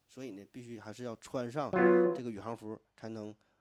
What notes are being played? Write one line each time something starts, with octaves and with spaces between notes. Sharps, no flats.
F#3 B3 F4